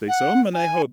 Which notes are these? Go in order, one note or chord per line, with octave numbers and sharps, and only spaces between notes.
F#5
G#5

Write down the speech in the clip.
liksom, men jeg har